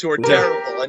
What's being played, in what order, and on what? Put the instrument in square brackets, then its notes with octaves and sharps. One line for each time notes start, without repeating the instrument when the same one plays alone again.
[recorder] G4 [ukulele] A#4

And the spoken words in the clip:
who are Yeah. terrible. A